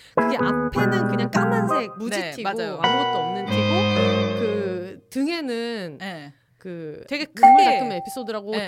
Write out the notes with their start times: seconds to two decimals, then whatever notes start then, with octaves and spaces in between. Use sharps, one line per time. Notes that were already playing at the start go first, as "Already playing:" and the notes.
0.17 A#3 E4 G#4 B4
0.39 D#2 B2 B3 G#4 B4
0.76 B2 E3 G3 G#3
1.35 B1 G#3 G4 A4 F5
1.67 G4 C5 D#5
2.84 B2 A#4 F#5 G5 B5
3.45 G#2 C5 D#6
3.96 F#2 F#3
7.43 G5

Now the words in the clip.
그게 앞에는 그냥 까만색 무지 네, 티고 아무것도 없는 티고 그 등에는 네. 그 되게 눈물 닦으면 에피소드라고 네.